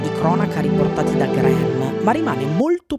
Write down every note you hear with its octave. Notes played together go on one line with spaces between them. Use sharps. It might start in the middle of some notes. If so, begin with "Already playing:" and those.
Already playing: A2 E3 G3 B3 A4 D5
E2 E3 G3 B3 A4
G4
E4
G4
A2 A3 E4
G4